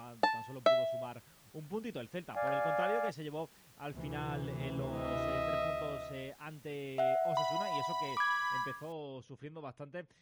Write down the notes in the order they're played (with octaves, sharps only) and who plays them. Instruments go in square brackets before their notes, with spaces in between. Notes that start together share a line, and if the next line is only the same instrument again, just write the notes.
[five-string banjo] A5
E5
[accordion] D5 F5 G#5
[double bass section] D2 C3 E3
[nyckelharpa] D#5 E5
[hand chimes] E5 F#5
[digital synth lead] B5
[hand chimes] D6 G#6